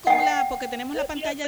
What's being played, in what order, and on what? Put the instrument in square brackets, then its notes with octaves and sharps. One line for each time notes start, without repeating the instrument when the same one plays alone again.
[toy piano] F#5 G5